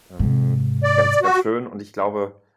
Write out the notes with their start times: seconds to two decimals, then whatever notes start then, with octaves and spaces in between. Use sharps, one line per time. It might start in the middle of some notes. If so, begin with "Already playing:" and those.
0.19 G#2 C3
0.84 D5
1.23 F#4